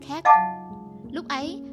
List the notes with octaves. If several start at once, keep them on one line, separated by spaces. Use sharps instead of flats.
D#5 F5 F#5 A5 D6